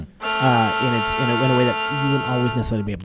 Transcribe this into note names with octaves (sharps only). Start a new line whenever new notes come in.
A3 F6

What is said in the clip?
uh, in its in a, in a way that you wouldn't always necessarily be able